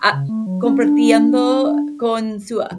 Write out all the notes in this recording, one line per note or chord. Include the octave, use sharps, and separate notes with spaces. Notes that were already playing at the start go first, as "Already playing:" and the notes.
C#3
A3
F#3
C#4
D4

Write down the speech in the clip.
compartiendo con su